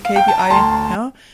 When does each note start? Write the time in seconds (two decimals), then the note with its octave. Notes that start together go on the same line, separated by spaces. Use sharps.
0.05 F5
0.16 G5
0.28 A5
0.39 A#5
0.50 D2 A5 C6